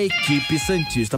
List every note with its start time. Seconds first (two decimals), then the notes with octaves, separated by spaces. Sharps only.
0.11 F5
0.19 D5
0.28 G#5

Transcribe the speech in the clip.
equipe Santista.